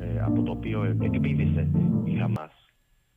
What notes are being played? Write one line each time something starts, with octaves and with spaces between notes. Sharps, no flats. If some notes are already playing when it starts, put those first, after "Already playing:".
Already playing: A#1 A2
A#1 A#2 A#3 D4
A1 A2
F1 F2 D3 A3 C4
G1 F2 D3
A#1 A#2 F3 A3
D#3 G3
A#2